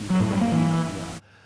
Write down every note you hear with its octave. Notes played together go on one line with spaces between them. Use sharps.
F#3
A2
G3
A#3
E3